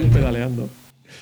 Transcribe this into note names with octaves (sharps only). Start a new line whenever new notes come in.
A#2
D3
B3